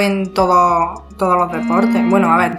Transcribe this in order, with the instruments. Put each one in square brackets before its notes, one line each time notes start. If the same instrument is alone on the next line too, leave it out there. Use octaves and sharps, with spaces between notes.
[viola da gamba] A#3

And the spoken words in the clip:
en todo- todos los deportes. Bueno, a ver, en